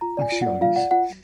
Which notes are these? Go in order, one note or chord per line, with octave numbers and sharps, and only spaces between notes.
F4 A#5
D5 G#5
F4
D5 F#5
F4 F5
D5 F#5
F4 F#5